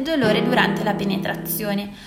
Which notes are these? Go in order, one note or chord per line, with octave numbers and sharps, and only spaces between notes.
E3 G3 A#3 F4 G#4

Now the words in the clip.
dolore durante la penetrazione.